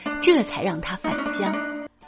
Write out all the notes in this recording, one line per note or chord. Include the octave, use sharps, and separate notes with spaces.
D4
D#4
D4
C#4
D4
D#4
D4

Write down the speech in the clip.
这才让他返乡。